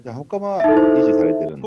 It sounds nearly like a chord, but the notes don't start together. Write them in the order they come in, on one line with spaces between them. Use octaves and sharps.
E5 D#4 A4 E4 C5